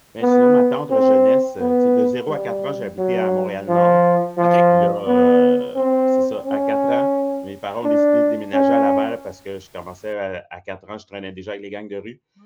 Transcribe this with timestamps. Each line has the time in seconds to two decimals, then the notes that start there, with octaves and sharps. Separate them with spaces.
0.22 B3
0.90 C4
1.60 B3
2.29 G3
2.98 F#3
3.68 F3
4.38 F3
5.07 B3
5.76 C4
6.46 C#4
7.84 D4
8.54 C#4